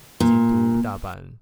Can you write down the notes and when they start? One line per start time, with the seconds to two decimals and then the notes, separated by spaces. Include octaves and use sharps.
0.20 A#2